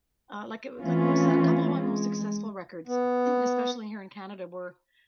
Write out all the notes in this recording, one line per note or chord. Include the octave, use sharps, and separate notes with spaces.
E3 A3 C4 C#4 F4
G#3
B3